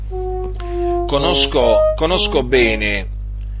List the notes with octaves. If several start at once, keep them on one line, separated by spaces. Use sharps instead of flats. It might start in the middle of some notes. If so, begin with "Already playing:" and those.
F#4
F4
C#3
D#5
G#3
C#4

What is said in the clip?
conosco, conosco bene